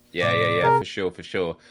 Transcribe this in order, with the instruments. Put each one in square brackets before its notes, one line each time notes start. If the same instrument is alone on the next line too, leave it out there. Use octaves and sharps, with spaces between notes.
[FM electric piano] A2 C3 [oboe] D5
[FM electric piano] C3 G#4 [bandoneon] A#4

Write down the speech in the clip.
Yeah, yeah, yeah, for sure, for sure.